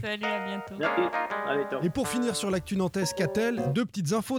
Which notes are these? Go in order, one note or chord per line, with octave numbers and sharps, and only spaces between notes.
A#4 D#5 F5 F#5
G#3 A#3 C#4 D4 F5
A#3 D#4 F4
G3 G#3
D3
C#5 A#5
G3
F#3 A#3 B3 C5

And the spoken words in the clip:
Salut, à bientôt. Merci. Allez, ciao. Et pour finir sur l'actu nantaise Catel, deux petites infos.